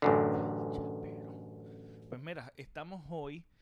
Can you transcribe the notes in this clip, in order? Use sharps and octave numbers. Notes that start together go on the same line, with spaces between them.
A1 F#2 D3